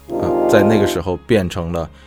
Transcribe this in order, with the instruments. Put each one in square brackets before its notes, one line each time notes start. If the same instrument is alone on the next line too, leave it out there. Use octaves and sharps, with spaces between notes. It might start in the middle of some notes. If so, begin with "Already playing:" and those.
[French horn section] C3 D#3 G#3 D4 D#4 F4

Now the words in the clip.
啊，在那个时候变成了